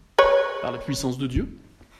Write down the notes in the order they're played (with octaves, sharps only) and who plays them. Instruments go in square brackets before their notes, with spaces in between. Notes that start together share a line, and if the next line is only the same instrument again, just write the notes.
[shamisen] B4 C#5